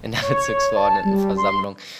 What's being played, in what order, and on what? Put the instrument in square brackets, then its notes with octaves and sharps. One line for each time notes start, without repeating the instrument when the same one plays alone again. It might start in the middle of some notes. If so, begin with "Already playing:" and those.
[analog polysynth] C#5
A5
G3
C6